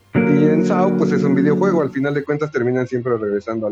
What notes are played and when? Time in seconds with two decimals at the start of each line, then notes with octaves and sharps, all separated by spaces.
0.15 D3 F#3 A#3 A#4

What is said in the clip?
Y en Sao, pues es un videojuego, al final de cuentas terminan siempre regresando a